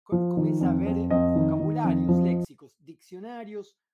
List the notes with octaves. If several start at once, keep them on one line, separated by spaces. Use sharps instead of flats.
F3
D#3
F2
F2
F2 D#5
D#3
D#3
F2
F3